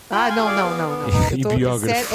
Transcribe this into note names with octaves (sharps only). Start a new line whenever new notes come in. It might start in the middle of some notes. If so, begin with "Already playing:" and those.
F4 G5 B5
F5 G#5
G#4
D5 F5
B3
B3
D#4